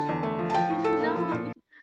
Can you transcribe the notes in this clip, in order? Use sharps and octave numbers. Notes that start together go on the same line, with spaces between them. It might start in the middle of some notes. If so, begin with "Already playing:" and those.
Already playing: D3 A5
E2
A3
F3
A5
F3 G5
A2
A2 A4
A#3
F3
A#2